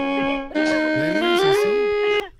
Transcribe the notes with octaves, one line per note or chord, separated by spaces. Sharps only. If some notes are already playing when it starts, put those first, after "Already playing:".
Already playing: C#4
D#4
D#4
F4
G4
G#4